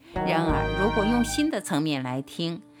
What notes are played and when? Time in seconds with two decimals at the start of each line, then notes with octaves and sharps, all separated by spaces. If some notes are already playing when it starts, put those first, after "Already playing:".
0.16 D#3 F#3 E4
0.49 G#1 A#3 G5